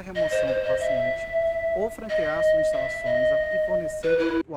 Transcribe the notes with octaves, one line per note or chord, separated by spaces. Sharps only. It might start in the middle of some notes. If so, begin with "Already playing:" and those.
D#5
C5
C5
D#5
E5
D#5
E5
D#5
B4
E4